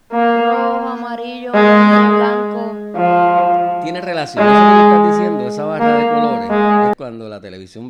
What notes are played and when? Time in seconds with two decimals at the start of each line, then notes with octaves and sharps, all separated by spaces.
0.12 A#3
1.54 G#3
2.96 F3
4.38 G#3
5.80 A#3
6.50 G#3